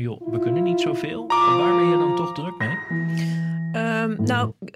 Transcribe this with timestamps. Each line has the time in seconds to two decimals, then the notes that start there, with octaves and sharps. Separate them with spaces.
0.22 E4 F4
1.30 F3 F4 A#5 D6
2.61 A#6
2.90 E3
4.19 A2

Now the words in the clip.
joh, we kunnen niet zoveel. Waar ben je dan toch druk mee? Um, nou,